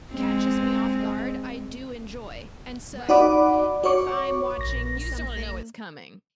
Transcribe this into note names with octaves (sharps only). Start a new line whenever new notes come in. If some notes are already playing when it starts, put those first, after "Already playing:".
G#3 C4
D#4 F#4 D5 F#5 B5 D6
F#4 C#5 C#6 D6
A#1 A#6